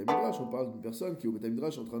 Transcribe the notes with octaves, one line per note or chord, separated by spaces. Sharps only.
A3 B3 D4